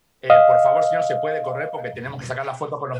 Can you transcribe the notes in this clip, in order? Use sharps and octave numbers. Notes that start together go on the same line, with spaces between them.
D#5 F5